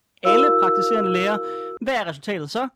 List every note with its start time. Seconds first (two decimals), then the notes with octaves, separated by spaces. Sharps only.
0.25 E4 F#4 A#4 F5 E6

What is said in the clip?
alle praktiserende læger. Hvad er resultatet så?